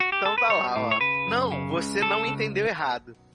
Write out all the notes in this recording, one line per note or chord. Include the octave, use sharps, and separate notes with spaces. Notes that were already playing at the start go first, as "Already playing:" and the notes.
F#4
G4
A4
B4
G3 C#5
A2
C#5
C#3 B4
F#2
C#3
C#2
C#3 A4
C#2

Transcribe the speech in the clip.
Então tá lá, ó. Não, você não entendeu errado.